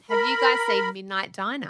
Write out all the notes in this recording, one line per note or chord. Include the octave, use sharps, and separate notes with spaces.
A#4 B5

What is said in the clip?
Have you guys seen Midnight Diner?